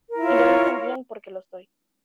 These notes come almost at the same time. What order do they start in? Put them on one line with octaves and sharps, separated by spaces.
A#4 E4 F4 C#5